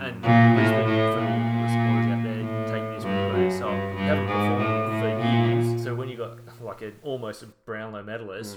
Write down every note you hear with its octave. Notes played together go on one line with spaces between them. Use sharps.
A#2
A2
A2
A#2
A2
G2
F#2
G2
G2
G#2
A2
A2
A#2